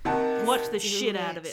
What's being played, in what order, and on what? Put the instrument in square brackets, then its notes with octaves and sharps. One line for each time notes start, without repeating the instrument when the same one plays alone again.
[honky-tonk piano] C3 D#3 D#4 F#5 A5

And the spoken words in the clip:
Let's watch the shit out of it.